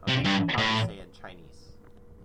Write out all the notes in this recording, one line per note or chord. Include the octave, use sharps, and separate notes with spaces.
C3
G2
A2